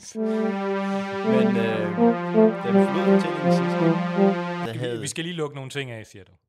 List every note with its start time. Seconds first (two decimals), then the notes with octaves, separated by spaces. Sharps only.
0.16 G3 A3
1.25 A3
1.62 F3
1.98 A#3
2.34 G3 A3
2.70 F3 G3
3.07 G3
3.44 F3 G3
3.80 E3 F3
4.17 F3 G3